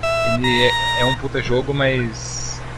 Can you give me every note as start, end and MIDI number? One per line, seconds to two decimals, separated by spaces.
0.03 0.35 76
0.44 1.14 82